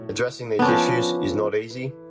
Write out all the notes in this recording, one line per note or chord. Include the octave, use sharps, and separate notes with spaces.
F3 B3 C#4 D4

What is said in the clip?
Addressing these issues is not easy,